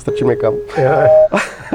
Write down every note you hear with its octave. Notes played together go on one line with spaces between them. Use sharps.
G#4
G5
D#5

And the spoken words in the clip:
strčím někam. Jo.